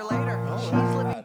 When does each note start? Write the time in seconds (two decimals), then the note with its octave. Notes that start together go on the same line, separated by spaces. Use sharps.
0.11 A#2 F3 A#3
0.73 A#2 F3 A#3